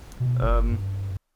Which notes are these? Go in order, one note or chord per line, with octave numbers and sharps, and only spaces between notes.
B2
F#1
G2